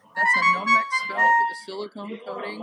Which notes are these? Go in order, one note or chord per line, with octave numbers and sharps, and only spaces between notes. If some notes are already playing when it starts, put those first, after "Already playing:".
A#5
B5
C6
C#6
C#6
C6
A#5